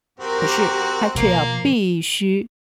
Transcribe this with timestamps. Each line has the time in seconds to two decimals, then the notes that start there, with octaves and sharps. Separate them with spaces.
0.20 C4 F#4 G4 A#4
1.15 B2 F3 A#3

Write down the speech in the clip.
可是他却要必须